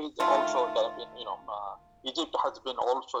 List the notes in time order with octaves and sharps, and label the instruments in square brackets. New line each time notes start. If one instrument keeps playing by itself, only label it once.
[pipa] D#3 A3 F4